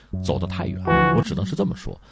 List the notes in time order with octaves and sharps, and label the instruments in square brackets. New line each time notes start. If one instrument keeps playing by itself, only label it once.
[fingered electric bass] F#2
[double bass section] D2 F3 [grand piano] E3 [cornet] F#4